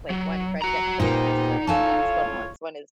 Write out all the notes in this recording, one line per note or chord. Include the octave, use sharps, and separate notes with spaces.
F#3
F#4 A#5
A#2 B3 D#4 G4 C5
E4 F4 A4 C#5 F5 G#5 A5